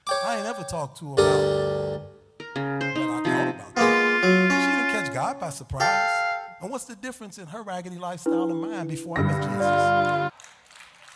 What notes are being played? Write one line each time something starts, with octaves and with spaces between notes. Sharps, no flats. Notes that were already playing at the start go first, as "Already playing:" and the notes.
C#5 G5 D6
D2 G2 G3 A4 A#4 D#6
A#4
C#3
C5
D#4
C3 F3
G#3 A#3 B3 F4
F#3
C#4
G4 A4 F5
D4 E4 B4
G2 D3 A#6
F4 D5